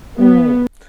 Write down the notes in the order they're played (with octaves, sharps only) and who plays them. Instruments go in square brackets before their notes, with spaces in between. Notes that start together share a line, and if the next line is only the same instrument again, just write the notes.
[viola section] B3